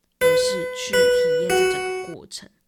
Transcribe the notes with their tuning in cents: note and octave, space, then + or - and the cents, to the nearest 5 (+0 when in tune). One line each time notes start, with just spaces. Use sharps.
B4 +35
B4 -5
F#4 +5